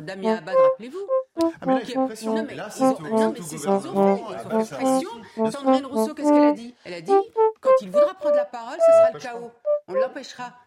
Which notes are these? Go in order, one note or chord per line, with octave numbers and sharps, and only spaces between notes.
A3
C5
C5
E4
C4
C4
A3
C4
A3
G3
G3
A3
C4
A3
C4
A3
D4
G4
A4
C5
D5
D5
E5
D5
C5